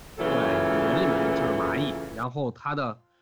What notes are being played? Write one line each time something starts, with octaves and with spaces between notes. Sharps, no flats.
A#2 C#3 E3 F#3 F4 A4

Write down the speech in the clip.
对，蚁人里面就是蚂蚁，然后他的